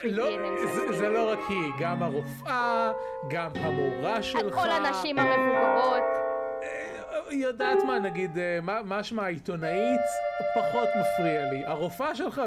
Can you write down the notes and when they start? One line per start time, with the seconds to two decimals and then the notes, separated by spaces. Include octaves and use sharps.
0.12 D#4 F4 G4 A#4 C5 D#5
1.30 G#4 G#5 C#6 E6
1.76 C#3 A#3 A6
2.58 A#4 C5 A5 B5
3.55 C4 F#4
5.17 C4
5.53 A3 D4 A#4
7.60 G4 G#4
9.62 D5 F5